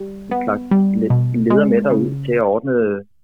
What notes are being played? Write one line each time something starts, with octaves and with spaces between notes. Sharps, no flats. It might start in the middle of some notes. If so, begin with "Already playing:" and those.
Already playing: G3
B3
G3
B2
G#3
C#3